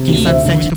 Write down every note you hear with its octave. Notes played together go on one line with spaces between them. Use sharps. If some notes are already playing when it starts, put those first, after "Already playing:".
Already playing: C3
D2
D3 C5 E5
D3